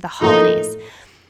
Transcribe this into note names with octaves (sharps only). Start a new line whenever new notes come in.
A2 F3 A#3 D#4 F4 A4